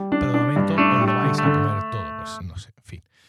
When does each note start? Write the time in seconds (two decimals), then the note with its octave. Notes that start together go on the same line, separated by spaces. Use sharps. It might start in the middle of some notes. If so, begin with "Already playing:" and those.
Already playing: G3
0.12 D4
0.34 D4
0.56 G2
0.78 A3 D4
1.01 G3
1.08 A3
1.23 D3
1.38 A3
1.45 D3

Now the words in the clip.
pero de momento os lo vais a comer todo. Pues no sé, en fin.